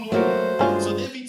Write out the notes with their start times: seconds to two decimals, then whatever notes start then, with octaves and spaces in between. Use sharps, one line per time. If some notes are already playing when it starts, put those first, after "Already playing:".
0.12 F#3 A3 A#3 F#4 A4 A#4 C5
0.59 G2 G#3 A#3 C#4 F4